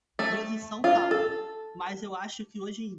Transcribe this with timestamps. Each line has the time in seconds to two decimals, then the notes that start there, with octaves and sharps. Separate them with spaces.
0.19 A3
0.84 F4
1.11 A4